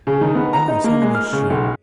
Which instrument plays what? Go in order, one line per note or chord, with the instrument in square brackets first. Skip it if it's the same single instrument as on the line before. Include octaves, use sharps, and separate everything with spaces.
[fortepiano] C#3
D#3
B3
A#5
D#4
A#3
G#3
F6
C#3
B1